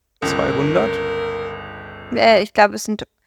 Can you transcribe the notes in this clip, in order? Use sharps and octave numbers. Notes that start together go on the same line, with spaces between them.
G1 C#2 A#4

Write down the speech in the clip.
200? Äh, ich glaube, es sind